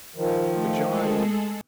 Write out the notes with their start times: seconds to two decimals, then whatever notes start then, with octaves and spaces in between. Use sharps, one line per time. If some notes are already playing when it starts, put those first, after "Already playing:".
0.16 D#3 F3
0.53 A3
0.85 G#3 G#4 A4